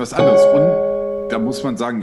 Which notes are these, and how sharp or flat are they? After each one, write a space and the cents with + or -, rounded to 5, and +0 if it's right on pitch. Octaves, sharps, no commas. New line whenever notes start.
G#3 -25 C#5 +0 F#5 +15